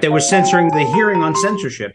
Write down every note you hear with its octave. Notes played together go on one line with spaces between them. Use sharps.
C#5 F5
F#4 G5
C#5 G#5
A#4 A5
G4 A#5
G4 A#5
G4 C6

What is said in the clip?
They were censoring the hearing on censorship.